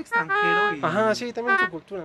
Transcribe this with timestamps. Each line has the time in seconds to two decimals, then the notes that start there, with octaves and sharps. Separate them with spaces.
0.13 A#4
0.29 G4
0.35 G#4
1.48 G4
1.58 F#4